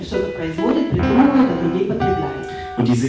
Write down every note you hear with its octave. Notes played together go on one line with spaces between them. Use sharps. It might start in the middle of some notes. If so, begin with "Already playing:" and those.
B4
E4
C2 C4
G4 F#5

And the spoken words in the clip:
что-то производят, придумывают, а другие потребляют. Und diese